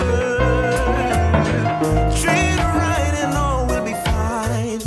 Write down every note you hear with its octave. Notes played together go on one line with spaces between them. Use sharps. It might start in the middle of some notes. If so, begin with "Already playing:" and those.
Already playing: B1 F#3
A#4
B1 C5
F5
A#2 F#5
F#5
F5
G#1 E5
F5
D#3
F5
G#1 F5
F5
G#2
F5
D#2 F#5
F#3 D#5
F5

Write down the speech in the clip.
her. Treat her right and all will be fine.